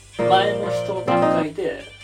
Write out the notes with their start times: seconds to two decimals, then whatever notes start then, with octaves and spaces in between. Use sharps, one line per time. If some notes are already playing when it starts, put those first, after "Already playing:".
0.19 A#2 F3 A#3
0.63 A#2 F3
1.07 A#2 F3 C4
1.22 D#4